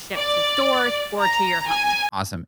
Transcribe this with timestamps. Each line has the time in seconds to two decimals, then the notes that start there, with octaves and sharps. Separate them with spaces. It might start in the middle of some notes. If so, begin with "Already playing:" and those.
0.16 D5
1.21 A#5
1.67 G#5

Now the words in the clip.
shipped to stores or to your home. Awesome.